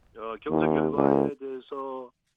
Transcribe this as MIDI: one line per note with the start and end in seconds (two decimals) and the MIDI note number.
0.50 0.90 39
0.95 1.27 37